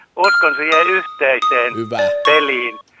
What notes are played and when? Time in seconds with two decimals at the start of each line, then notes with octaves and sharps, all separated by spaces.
0.24 F6
0.72 D#6
1.42 D#6
1.99 D5
2.25 C#6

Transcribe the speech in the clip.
uskon siihen yhteiseen Hyvä. peliin.